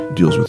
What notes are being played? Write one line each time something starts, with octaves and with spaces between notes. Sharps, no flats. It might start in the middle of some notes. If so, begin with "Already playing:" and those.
Already playing: D#4 B4 E5
A#4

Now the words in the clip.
deals with